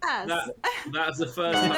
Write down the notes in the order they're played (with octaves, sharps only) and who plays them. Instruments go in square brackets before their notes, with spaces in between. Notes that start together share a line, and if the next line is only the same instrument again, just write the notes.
[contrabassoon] G#2 [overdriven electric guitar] F#5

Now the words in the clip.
That, that's the first Yeah. time.